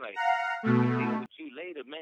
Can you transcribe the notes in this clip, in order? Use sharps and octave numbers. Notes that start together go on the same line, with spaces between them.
F5 F#5 A#5
B2 A3